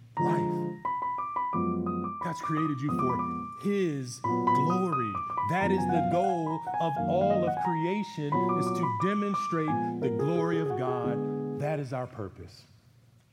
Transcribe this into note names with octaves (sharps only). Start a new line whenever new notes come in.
D3 F3 G#3 A#5
B5
B5
D6
B5
F#2 F3 G#3 B3 D6
D#6
D6
B5
D6
D#6
D6
F2 F3 G#3 B3 D#6
D6
B5
D6
A#2 F#3 B3 B5
B5
D#6
D#6
D6
D6
B5
F#2 F3 B3 A#5
G#5
F#5
F5
F5
F#5
G#5
B5
A#5
F#5
G#5
F#2 D#3 A#3 F5
F5
D#5
F#5
G#5
A#5
A#2 F#3 B3 B5
D6
D6
B5
D6
D6
A#2 F3 G#3 B3 G#5
A#4
G#4
G#4
G#4
G#4
F#4
G#4
D3 G#3 B3 G#4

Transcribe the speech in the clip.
life. God's created you for His glory. That is the goal of all of creation is to demonstrate the glory of God. That is our purpose.